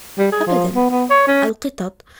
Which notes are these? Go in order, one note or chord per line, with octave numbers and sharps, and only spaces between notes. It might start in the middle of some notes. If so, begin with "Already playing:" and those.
G3
G#4
F3
B3
B3
C#5
C#4